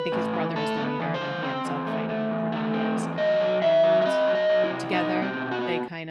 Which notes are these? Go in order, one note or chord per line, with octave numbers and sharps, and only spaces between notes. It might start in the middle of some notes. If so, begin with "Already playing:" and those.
Already playing: B4
A2
E3
A2 A4
B3
E3
C5
E3
C4
E2
A3
A3
E2
A3
C4
E2
F#3 D#5
F#3
F#3 E5
F#3
E5
C4 D#5
F#3
D#5
F#3
E4
C3
B2 D#4
B2
C4
B2
F#4
B3